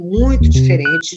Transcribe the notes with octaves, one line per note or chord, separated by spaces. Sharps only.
A#1
D#2
C3
F#6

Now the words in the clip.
muito diferente